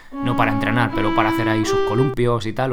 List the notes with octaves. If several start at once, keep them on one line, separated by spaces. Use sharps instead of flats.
C#4
E4
G4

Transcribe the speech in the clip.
no para entrenar, pero para hacer ahí sus columpios y tal.